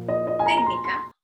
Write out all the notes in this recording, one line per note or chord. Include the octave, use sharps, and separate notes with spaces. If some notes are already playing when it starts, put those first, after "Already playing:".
Already playing: A#2 F3 A#3
D#5
D#5
G#5
A#5
A#5
C6
C6